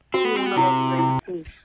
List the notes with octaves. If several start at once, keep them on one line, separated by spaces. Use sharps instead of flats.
C4 F#4
B3
C4
B3
C3 E4
E4